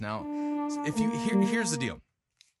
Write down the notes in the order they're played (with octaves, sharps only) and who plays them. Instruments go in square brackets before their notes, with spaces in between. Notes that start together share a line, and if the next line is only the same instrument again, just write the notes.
[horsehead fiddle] D4
[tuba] A3 [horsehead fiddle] A#3
[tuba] G3